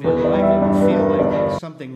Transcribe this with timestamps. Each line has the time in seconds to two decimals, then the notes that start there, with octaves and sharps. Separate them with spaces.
0.04 E2 B4
0.24 D5
0.33 G3
0.42 E5
0.61 G2 D5
0.81 B4
0.91 G2
0.99 A#4
1.19 G1 D5